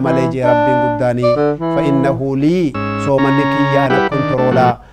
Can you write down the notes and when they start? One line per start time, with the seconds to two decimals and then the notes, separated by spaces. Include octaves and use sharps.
0.03 E3
0.44 D4
1.23 D5
1.36 D3
1.60 E3
2.74 G#2 C#4 E6
3.18 C#3 C#4 A#5
3.90 G3 E4 G4 B4 F#5
4.12 D#3 D4 D5
4.38 A3 D4
4.51 A#2 F3 A3 F#4